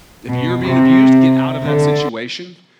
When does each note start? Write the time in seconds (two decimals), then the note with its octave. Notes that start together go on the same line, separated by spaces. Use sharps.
0.28 B2
0.62 C3
1.65 D3